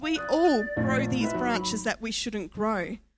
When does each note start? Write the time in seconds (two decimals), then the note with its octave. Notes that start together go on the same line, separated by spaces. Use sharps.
0.01 F5
0.16 D5 D#6 F#6
0.76 A#1 F3 A3
1.20 F4 B4 E5 B5
1.33 G#2 F#3